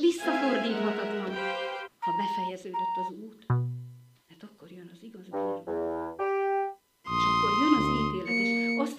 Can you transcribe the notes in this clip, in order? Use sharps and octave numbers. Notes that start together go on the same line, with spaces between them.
A3 C4 E5 F5 G#5
G#3 A#4 E5 F#5
G4 B4 C5 F5 G5
A#5
A#5
B2
G2
E2
G4
A#1 C6 D#6
D2
A#3 C#7